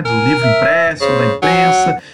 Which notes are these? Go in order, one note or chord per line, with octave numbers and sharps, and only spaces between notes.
A#4 G#5
E5
C#3 C5
F#3 G#5
F#5